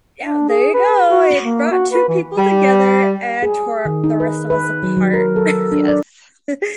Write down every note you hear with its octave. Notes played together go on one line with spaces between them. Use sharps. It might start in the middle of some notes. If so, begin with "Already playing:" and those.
D4
G#4
B4
F#4
A#3
F#4
B4
E3
G3
G#4
D#3
D#4
B4
B4
F#3
F#3
A#4
A4
D4
D5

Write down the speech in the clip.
Yeah, there you go. It brought two people together and tore the rest of us apart. Yes.